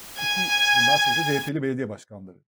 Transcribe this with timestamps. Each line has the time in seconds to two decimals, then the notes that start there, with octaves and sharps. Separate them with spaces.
0.18 G#5